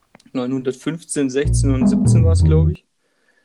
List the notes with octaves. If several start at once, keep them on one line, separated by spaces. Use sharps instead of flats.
A#1
G3 G#3 B3
D2 A#2 G3
F2
E2 D#3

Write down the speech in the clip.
915, 16 und 17 war es, glaube ich.